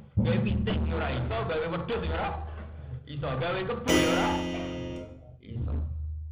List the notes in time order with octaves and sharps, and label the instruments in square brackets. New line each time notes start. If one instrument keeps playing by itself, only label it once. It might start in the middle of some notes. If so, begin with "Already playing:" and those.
[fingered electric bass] A#2 G3 A3
[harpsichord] F2 D#4 B5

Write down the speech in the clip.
Gawe pitik ya ora iso, gawe wedhus ya ora iso, gawe kebo ya ora iso.